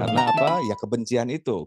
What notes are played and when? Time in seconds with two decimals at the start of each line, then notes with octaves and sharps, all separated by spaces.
0.08 F5
0.17 A#5
0.27 A5
0.37 E5
0.47 B5